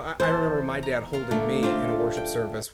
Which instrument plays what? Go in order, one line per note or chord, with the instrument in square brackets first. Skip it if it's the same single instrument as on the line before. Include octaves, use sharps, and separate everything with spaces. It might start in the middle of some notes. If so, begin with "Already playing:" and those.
[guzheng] E2 A5 [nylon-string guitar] C5
[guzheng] A#5
F4 A#4 F5
[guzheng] D3 [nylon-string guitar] A3
[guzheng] A3 G4 [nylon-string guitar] C4 D4 F4
[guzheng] G5